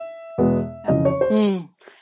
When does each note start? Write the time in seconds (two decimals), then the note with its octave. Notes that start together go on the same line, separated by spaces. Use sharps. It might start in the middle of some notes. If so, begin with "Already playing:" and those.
Already playing: E5
0.38 E2 B2 G#3 B3
0.88 F2 C#3 E3 D#5
1.05 C#5
1.21 C5